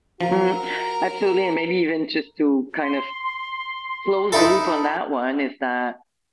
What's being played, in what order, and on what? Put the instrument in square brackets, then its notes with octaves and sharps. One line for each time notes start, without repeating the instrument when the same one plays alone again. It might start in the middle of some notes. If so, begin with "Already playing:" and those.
[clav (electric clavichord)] F3 [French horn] F#4 [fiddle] A#4 A#5
[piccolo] C6
[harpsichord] D#4 E4 A4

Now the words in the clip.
Mm, absolutely, and maybe even just to kind of close the loop on that one is that